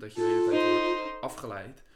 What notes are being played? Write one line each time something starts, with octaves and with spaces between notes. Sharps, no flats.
F4 A4
D#4 C5